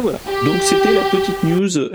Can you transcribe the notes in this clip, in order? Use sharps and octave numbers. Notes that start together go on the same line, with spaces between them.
G4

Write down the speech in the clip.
voilà. Donc c'était la petite news